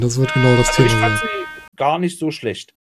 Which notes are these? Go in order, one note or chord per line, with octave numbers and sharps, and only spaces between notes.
D#4